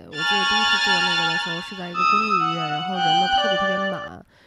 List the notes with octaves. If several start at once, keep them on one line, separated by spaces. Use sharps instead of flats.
G#5 A#5 C#6 F6 F#6 A6
D#6 E6
F#5
G5 F#6
D5